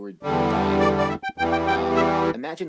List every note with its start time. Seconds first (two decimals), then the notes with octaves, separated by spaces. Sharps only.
0.23 E2 D3 G3
0.80 D5
0.98 D5
1.09 E5
1.23 G5
1.38 E2 E3 G3 G5
1.52 G5
1.67 G5
1.96 E5